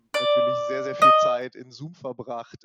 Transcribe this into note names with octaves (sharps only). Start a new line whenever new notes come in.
D5
D#5